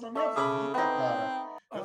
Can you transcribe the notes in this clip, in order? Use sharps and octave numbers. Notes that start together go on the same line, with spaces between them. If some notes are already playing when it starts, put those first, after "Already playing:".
A3 E5 C#6
C#3 B5 D6 D#6
B3 C4 D#4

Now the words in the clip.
na minha vida, cara. Olha.